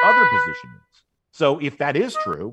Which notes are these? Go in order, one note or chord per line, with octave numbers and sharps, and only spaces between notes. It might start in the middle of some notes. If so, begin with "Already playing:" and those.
Already playing: B4
D#5